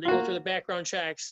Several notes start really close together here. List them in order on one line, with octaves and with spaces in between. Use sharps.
F4 F#4 A#3